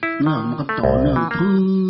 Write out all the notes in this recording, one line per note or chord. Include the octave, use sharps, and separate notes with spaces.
E4
D#3
A3
C2
E3
A#3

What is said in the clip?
เนื่องมันก็ต่อเนื่องพื